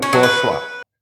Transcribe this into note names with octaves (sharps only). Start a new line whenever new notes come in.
C#4
F#3
B4